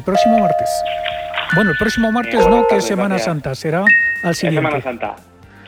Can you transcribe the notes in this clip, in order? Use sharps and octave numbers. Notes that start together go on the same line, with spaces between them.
D#5 F5
F#6 A6
A#4 C5 A5
A#6 E7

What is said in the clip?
próximo martes. Bueno, el próximo martes no, que es Semana Santa, será al siguiente. Semana Santa.